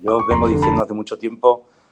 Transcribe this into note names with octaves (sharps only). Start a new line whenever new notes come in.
D6
C#6
F1 A#5 C6
D3
A5 B5